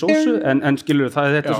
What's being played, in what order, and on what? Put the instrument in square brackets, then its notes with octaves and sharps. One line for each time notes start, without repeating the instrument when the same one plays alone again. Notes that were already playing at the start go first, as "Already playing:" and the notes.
[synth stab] D#4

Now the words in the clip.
sósu en, en skilur það er þetta Já.